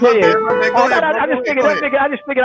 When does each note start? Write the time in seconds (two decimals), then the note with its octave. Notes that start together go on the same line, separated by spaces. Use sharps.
0.22 A4
0.50 B4
1.62 D5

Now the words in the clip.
My yeah, bad. My bad. Go oh, ahead. I, I, I just figured. I figured. I just figured.